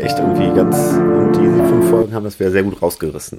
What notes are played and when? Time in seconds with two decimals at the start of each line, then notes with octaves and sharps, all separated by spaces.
0.03 D3 F5
0.20 F3 A3
0.38 D3
0.56 F3 A3
0.73 D3 F#5
0.90 F3 A3
1.08 D3
1.25 F3 A3
1.42 F3
1.59 A3 C#4 E4
1.77 F3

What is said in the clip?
echt irgendwie ganz, und diese fünf Folgen haben das wieder sehr gut rausgerissen.